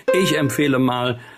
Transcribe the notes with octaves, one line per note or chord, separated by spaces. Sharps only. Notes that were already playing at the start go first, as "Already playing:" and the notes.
C5